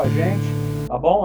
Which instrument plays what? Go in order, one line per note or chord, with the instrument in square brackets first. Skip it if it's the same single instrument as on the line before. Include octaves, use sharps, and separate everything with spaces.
[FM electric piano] A2 [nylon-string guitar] D3